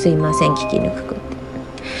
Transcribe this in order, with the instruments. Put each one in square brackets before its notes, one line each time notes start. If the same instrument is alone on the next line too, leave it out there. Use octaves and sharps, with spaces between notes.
[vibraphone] C6
C6
D6
G#5
D#5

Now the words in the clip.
すいません聞きにくくって。